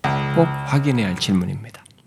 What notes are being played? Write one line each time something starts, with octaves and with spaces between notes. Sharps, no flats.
C#2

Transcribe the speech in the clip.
꼭 확인해야 할 질문입니다.